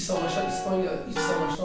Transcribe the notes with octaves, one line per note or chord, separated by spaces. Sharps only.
A#3 C#4 F#4
E2 D4 A#4 G5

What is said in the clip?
savaşta, İspanya iç savaşta